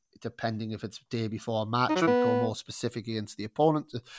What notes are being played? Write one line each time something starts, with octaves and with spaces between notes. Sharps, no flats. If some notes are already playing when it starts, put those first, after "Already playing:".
D#4
F#3
E3
B3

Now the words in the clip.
depending if it's day before a match, we go more specific against the opponent,